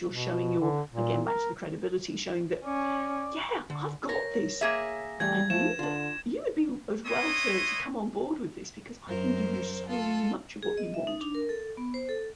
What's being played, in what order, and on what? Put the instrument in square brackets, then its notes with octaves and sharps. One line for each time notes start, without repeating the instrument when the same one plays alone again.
[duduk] B2
D3
A#2
A#4
[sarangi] C#4 [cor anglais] D5
[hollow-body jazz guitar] D3
[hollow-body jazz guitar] A#4 C#5 A#5 [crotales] A#6
[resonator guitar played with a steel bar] A#3 G#4 E5
[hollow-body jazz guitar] E3 A3 G4 [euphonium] G3 [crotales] G#6
[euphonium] F3 [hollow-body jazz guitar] A3 [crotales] E7
[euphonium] D3 [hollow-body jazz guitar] D4 F4
[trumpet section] B3 E4 C#5 D#5 C6 D#6
[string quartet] F#2 A#4 C5
F4 A4
[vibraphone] G#4
D#5
E5
D#4
D4
A#4
A4
B3
C5
A4